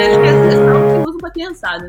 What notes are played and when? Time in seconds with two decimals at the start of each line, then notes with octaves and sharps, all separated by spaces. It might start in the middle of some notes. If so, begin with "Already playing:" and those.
Already playing: G#3 A#4
0.13 C#3
0.33 G#3
0.54 C#3
0.74 C#3